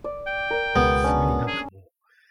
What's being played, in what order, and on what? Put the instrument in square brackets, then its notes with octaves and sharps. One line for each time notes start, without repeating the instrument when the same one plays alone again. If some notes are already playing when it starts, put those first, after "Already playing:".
[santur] D5
[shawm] G5
[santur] A#4 D5
[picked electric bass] C#2 B2 G#3 [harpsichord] B3
[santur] C#4 D4
[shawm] G#4